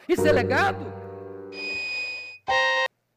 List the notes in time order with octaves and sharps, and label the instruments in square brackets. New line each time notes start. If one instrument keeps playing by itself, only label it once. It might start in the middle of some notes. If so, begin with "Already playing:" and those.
[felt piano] G2 F#3 A#4
[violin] D#7
[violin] C5 A#5 [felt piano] G5